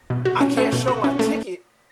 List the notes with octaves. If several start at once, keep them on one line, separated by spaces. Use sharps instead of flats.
B2
F#4
C#4
A3
B2
F#4
C#4
A3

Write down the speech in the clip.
I can't show my ticket